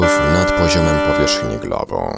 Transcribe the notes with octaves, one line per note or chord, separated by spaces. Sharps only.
G3 D4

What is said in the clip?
nad poziomem powierzchni globu.